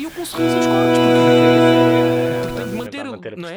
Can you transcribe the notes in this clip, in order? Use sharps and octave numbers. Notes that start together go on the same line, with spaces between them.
B2 E4 B4